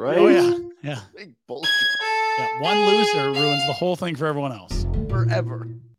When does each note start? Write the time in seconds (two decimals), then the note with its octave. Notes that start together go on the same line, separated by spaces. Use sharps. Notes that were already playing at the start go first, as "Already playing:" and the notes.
0.15 F4
1.63 G#6
2.02 A4
2.64 G#4
3.34 F5
4.71 F1
4.94 D3 A3
5.09 A#2 E4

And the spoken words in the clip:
Right? Oh yeah. Yeah. Big bullshit. Yeah. One loser ruins the whole thing for everyone else. Forever.